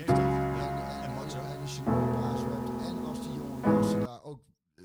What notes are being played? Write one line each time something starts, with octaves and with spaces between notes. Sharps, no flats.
C#2 C#3 F#3
E1 E2 B2 A3
A1 G#2 E3 G#3 B3